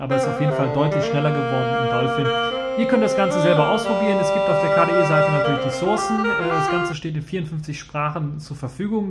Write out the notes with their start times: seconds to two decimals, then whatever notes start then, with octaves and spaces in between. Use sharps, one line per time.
0.11 C4
0.24 A#3
0.37 C4
0.50 C3
0.63 D3
0.77 D3
0.91 G3
1.03 A#3
2.24 A#3
2.51 C4
3.31 D4
3.57 A#3
3.85 G3
5.44 A#3
5.57 C4
5.72 C4
5.85 F4
5.97 G4
6.17 G4
6.24 A#4
6.40 F4
6.51 G4
6.68 F4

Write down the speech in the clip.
aber es ist auf jeden Fall deutlich schneller geworden in Dolphin Ihr könnt das Ganze selber ausprobieren. Es gibt auf der KDE-Seite natürlich die Sourcen. Äh, das Ganze steht in 54 Sprachen zur Verfügung.